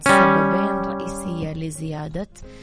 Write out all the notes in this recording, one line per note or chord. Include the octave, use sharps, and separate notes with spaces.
G3 C#4